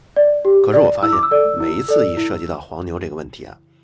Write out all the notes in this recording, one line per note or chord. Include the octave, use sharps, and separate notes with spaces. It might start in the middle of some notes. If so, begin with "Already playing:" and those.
D5
G4
D5
E4 E6
D6
E6
A4 D5
E4
A4 D5
E4